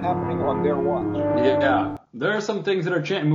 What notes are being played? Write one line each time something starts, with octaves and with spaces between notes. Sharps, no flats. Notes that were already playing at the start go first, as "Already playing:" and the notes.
Already playing: F#1 G#2
F2
F2
G#3
F3
F4
F3
G#2
D#3 D4
D#3
G#1
D#3
D4